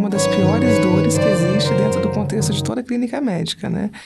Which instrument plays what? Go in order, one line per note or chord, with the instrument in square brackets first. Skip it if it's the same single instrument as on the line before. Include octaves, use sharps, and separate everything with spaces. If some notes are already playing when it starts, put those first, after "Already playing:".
Already playing: [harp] F#3 C#4
[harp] G#1 [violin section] B4 C#5
[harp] G2 D#3
[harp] G#1 [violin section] B4 C#5
[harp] G2
D#3
[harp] F#1 [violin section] C5 D5
[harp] F#2 C#3 F#3
[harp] F#1 [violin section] A#4 C5
[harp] F#2 C#3 F#3
G1
F#2 D#3 G#3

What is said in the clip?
uma das piores dores que existe dentro do contexto de toda a clínica médica, né?